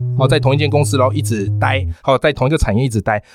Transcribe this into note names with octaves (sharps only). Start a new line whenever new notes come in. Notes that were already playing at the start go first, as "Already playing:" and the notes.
Already playing: B2
A#2
G#2
G#2
F#2
E2